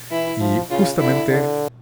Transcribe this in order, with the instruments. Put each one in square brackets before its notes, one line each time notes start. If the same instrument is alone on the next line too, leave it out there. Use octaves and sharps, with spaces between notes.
[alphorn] E3 [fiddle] E4
[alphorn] F3
[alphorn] C#3 [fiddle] F4
[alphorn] D3 [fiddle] E4
[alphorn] D3